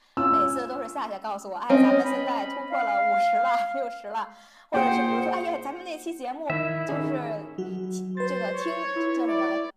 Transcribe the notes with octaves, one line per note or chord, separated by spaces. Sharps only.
C#4 F4 E6
C4 C#4 C#5 D#5
B5
F5
A#2 G#4 C5 F#5 G5
D#3 E4 E5
D#3 C#4 D#4 G#4
F#3 F#4
B4 C5 A6
C#5
E4
D5 E5 B5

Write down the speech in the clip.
每次都是夏夏告诉我，哎，咱们现在突破了五十了、六十了，或者是比如说，哎呀，咱们那期节目就是听这个听叫什么？